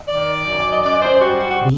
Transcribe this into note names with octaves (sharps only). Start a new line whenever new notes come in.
D#3 D5
F#2
D#5
F#2 D5
C5
G3 F#4
F#4
F#4